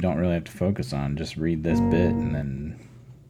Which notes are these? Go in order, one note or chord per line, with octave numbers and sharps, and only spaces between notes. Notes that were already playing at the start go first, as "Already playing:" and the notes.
F#1 A#3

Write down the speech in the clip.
don't really have to focus on. Just read this bit and then